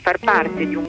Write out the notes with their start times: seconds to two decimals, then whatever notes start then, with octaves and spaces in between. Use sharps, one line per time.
0.23 A#3
0.34 G#3
0.45 F#3
0.57 D4